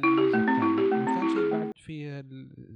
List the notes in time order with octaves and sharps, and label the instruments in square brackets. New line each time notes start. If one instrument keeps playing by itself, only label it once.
[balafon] E4
G4
A3
C4
E4
G4
A3
C4
E4
G#4
A3